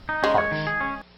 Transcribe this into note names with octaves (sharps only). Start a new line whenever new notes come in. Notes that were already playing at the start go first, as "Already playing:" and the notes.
D#4
G#3 C#4
C#5
D#3
G#4
C#4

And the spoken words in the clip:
harsh.